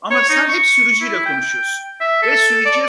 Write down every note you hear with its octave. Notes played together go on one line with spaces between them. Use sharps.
C#5
D#4
C#6
E4
G5
E5
A4
D5